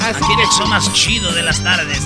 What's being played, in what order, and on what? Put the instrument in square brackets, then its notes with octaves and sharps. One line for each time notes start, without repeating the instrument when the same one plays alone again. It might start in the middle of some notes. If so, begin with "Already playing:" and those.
[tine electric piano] A5 A#5 C6 C#6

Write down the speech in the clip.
Aquí en el show más chido de las tardes.